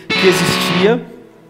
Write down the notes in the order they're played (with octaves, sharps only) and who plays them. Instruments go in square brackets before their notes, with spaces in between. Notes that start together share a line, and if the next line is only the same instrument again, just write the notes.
[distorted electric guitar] F#3 A4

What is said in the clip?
que existia